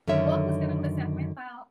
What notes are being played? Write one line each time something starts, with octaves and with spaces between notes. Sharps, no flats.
F#2 D3 D#3 C#5 E5